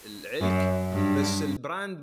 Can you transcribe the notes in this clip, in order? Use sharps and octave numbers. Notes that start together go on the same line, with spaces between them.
F#2
G2